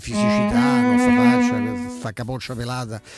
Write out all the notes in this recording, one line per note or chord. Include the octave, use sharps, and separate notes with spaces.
G#3
B3